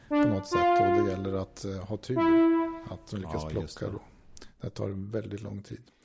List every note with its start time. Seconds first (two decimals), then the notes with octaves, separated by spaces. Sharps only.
0.10 D4
0.51 F4
2.15 E4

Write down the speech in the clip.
på något sätt och det gäller att uh, ha tur. Att lyckas ja, plocka då. Det tar väldigt lång tid.